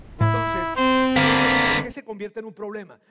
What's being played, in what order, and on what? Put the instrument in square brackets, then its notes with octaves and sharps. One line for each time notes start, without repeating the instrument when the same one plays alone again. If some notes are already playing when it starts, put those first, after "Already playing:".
[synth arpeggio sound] A2 [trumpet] E4
[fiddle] C4 [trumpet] C5
[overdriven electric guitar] D3 B3 [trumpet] A#3 [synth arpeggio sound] F5